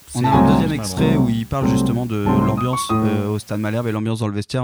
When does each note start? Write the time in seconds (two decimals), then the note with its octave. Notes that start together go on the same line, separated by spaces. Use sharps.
0.24 A5
0.32 C2 C3 F#3 A3 C4 G#5
0.97 C2 C3 F#3 A3 C4
1.61 C2 C3 F#3 A3 C4
2.25 C2 C3 F#3 A3 C4 A5
2.41 C6
2.57 D#6
2.73 C#6
2.89 A2 D#6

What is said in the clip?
On a un deuxième extrait où il parle justement de l'ambiance euh, au Stade Malherbe et l'ambiance dans le vestiaire.